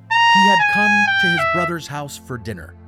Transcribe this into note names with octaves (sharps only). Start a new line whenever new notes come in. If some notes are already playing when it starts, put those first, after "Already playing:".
A#5
G#5
G5
E5